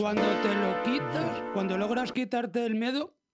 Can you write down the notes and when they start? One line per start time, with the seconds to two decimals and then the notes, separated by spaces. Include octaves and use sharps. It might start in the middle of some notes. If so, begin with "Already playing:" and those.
0.17 A#3 D4 D#4 F4 A4 B4